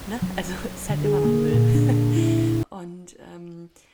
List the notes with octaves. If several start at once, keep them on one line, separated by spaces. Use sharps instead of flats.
F#3
D3
G#4
A#3
A#2
D4
E4